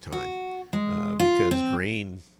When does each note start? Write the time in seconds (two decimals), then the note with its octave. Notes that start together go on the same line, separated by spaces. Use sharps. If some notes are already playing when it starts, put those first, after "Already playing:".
0.12 F#4
0.73 G#3
1.19 F4
1.51 C4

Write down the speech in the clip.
time uh, because grain